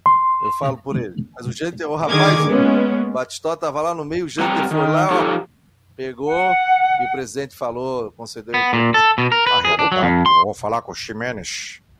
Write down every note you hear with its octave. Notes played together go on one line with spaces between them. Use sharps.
C6
D3 D#3 G#4 A#4 D6 G#6
G#3 A#3 B3 C#4
G2 G3 C4 F#5 A#5
D#3
F3 D#4 G4 A4 C#5
F#5
B3
A#2
A4
B2
A#4
B4
G#4
D4
F#3
F2
C6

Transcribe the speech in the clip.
Eu falo por ele. Mas o Jâniter, o rapaz, o Batistote estava lá no meio, o Jâniter foi lá, ó, pegou, e o presidente falou, concedeu a entrevista. Na realidade, vou falar com o Ximenes.